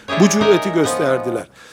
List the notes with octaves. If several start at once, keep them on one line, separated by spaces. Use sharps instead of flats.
D4 E4 G4 G#4 C#5
D#4 A#4 E5 F#5 G#5
F3 B3 F#5